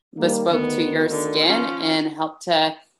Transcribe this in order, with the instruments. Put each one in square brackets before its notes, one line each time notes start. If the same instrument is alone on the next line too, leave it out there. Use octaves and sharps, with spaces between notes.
[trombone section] D#3 G3 A#3
[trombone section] D2 D#3 [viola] B3
[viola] D3
F3 C#4